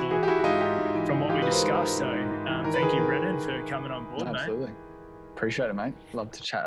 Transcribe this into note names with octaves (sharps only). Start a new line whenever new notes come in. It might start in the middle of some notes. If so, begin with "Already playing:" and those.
Already playing: E3 E4 F#4
E3 F#4 G#4
G4
E3 E4 F#4
F#4
G#2 D#4 F4
G#2 F4 G4
G#2
E3
G#2
E3 F4 G4
G#2 B4
A#4 C5
G#2
A#4 C5
G#2
G#2
G#2
G#2
E3
D#3 A#4
B4
D#3 G#4 A#4
D#3